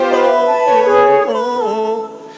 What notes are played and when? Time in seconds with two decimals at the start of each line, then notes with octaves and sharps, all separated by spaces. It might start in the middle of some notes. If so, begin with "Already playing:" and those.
Already playing: F4 G4 C5
0.09 D#4
0.28 E5
0.47 A5
0.66 B4 C#5
0.85 G#4
1.03 C#5